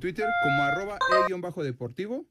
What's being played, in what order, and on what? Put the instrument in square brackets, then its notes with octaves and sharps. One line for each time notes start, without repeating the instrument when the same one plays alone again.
[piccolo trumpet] F5
[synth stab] C5
D#5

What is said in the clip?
Twitter como arroba e-deportivo.